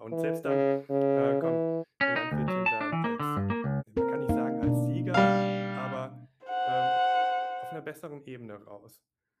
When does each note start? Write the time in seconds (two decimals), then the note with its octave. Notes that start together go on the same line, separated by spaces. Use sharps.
0.12 E3
0.45 C#3
0.90 C#3
1.42 E3
2.01 C#4
2.16 D#4
2.31 D2
2.48 F#3
2.66 A5
2.81 D4
2.92 E3
3.04 A#3
3.20 D3
3.37 G2
3.50 A#3
3.64 C#2
3.97 C4 A#4
4.29 A#3 D#4 F5
4.63 B2 D4
5.14 G3 F5
6.47 C5 F#5